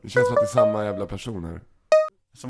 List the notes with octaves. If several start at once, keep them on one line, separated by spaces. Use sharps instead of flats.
B4
D5
D#5
D#5